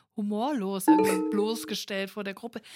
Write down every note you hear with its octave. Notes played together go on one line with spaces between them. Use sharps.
D#4
A4
A#4